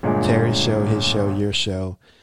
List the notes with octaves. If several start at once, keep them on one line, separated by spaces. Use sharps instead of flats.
G1 A#2 G#3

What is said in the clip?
Terry's show, his show, your show,